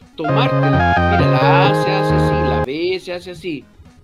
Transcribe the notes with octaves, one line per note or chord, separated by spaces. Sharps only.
F5
C#3 C5 D#5
C5 D#5
C#3
D#5 G5
F2 G5
F5 G#5
F2 D#5 G5
F5
C#3 C5 D#5
C#3 A#4 C#5
D#3 G#4 C5
D#3
D#2
D#2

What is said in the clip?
tomártela. Mira, la A se hace así, la B se hace así.